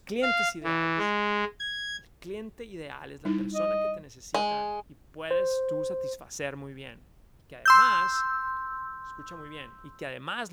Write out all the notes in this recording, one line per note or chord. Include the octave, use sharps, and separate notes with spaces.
F5
E3
G#3
G#6
G3 D#4 E4
D#5
G#3
C5
C6 E6 G6